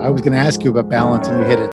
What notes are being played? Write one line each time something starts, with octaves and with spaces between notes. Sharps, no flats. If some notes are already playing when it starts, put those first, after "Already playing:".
Already playing: D2 C3 F3 A3 G4 A4
G#2 F3 G#3
F#2 D#3 F#3 A3
C#5
C5
B4
A#4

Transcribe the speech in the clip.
I was going to ask you about balance and you hit it.